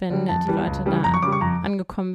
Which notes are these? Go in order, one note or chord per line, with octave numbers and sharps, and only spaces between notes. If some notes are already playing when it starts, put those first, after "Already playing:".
D3 G3
F2 A5
E3 G3
C#2
C#3 E3 G3
F2 A#5
C#6
C#3 G3 D6
C#6
F2 A#5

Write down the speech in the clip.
wenn die Leute da angekommen